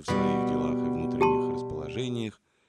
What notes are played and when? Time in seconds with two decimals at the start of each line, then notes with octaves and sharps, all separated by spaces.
0.08 B2 G3 B3 F#4 B5
1.21 G4 A5 C6